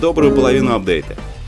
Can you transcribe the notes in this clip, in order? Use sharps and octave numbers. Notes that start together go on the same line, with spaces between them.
G#3 C#4 G#4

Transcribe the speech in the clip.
добрую половину апдейта.